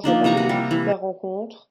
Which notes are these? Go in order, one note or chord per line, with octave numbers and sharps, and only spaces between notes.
F3 A#3 D4 D#4
C3 E3 A#5 C#6
F#4
G3
E3